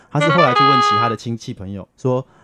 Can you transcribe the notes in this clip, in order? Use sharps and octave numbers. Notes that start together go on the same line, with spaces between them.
D4
C#4
D5
B3
G#4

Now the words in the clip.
他是后来去问其他的亲戚朋友，说